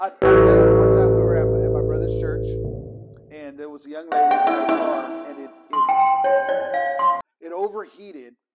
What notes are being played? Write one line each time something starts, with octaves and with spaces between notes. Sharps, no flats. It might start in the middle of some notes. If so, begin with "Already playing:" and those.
A1 F#3
F#5
G5
E4
E4
C6
G5
C#5
D5
F5
C6